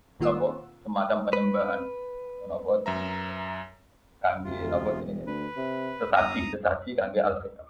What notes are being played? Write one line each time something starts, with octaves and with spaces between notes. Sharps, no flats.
A1 D#3 A#3 F4 F#5 E6
B4
F#2 E5 A#5
D2 C3 F4
E1
D2 B4
C3
G1 A#5 D#6